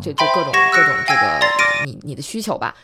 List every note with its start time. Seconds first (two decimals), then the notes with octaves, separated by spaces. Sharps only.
0.18 C5 E5 G5 B5 C6
0.53 G4 F#5 C#6 G#6 A#6 E7
0.72 E6 F#6 A#6 C#7 D7
1.07 F5 G5 G#5 E6 G#6 A#6
1.41 D5 A#5 C6 A6 C7
1.59 D6 F6 A6 A#6 D7 D#7